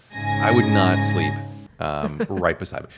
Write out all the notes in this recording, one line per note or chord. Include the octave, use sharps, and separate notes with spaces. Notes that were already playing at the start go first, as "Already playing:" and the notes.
G#2 C#3 G#5 A#6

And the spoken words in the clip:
I would not sleep um, right beside me.